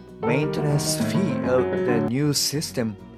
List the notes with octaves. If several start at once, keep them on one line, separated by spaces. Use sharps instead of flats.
A4
D#3 A#4
G3
D2
D#3
D#4
A2
A2
C4
F#2
F#3
F#3
D3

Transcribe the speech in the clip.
maintenance fee of the new system,